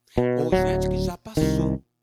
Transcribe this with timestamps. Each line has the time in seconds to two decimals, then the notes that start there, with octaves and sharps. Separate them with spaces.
0.18 B2
0.52 D1 G1 F#3
1.37 C2 D#3